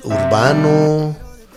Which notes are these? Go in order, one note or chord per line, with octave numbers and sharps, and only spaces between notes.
C3 E5
G3 D4